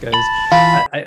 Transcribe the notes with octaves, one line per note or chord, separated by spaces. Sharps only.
A5 B5
E3 F4 B5